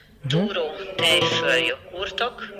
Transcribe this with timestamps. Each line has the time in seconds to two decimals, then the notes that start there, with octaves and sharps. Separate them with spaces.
0.99 E3
1.10 F3
1.21 E3
1.32 E3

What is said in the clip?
mhm. túró, tejföl, joghurtok,